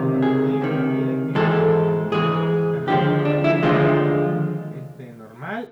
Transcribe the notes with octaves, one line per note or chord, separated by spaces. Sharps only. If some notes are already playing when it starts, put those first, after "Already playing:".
Already playing: C#2 C3 D#3
G#4
C#2 C3 D#3
G#2 E3 G#3 A4
G#2 E3 G#3 G#4
D#2 D3 F3 G#3 G4
D4
E4
D#2 D3 F3 G#3 F4